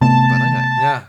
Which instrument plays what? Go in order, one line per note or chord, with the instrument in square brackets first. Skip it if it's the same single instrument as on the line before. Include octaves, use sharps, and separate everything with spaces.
[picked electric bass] C3 A3 B3 [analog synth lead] A5